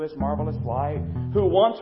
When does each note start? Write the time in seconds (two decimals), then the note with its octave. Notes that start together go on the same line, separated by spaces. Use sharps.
0.20 E2 G#3
0.38 B2
0.58 F#1
0.77 F#1
0.96 E2
1.16 B2
1.35 F#1